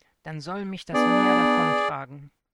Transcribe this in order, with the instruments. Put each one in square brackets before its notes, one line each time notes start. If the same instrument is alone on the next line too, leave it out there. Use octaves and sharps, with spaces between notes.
[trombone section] B3 D4 [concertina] G#4 D5